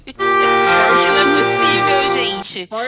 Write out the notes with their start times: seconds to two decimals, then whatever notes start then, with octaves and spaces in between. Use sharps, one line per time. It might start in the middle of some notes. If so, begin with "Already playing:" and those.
0.18 A#2 G4
0.42 A#2
0.64 F3
0.88 F3 G4
1.12 A#2
1.35 A#2
1.58 A#2
1.82 A#2
2.05 F3